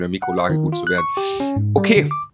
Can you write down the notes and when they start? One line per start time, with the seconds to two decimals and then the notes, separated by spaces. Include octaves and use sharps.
0.22 F#5
0.38 C5
0.50 D#3
0.72 F4
0.87 F#6
0.98 C#6
1.17 G4
1.40 C#4
1.56 G#2
1.78 G3
1.96 D3
2.11 D6